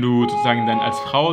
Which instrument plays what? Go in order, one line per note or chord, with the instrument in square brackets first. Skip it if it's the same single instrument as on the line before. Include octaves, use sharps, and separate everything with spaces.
[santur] G#4
C#5